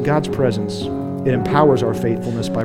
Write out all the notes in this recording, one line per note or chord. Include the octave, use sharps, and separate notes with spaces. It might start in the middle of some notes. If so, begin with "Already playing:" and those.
Already playing: F#2 C#3 F#3 F#4 G#4
G#4
G#2 F#3 G#4
F#2 C#3 F#3
G#2 D#3 F#3 F#4
F#4
G#4
B2 F#3 F#4
D#3 F#3 C#4